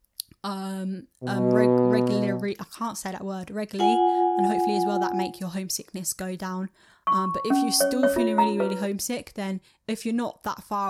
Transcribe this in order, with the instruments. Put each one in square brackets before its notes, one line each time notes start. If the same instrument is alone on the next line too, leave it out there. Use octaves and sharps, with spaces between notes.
[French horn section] B2
[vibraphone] F4 F#5 G#5
[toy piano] C#6
C#4
C#5
C#5
F4
A#5
B4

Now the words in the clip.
Um, um reg- regularly i can't say that word regularly and hopefully as well that make your homesickness go down um, but if you're still feeling really, really homesick, then if you're not that far